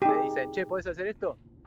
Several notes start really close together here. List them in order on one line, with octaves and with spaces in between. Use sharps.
G4 D#4 G#4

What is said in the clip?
Me dicen, che, ¿puedes hacer esto?